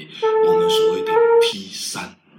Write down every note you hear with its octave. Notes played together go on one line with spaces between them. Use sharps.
A4
A4
A#4